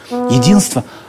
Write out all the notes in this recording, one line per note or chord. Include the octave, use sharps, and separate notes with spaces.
B3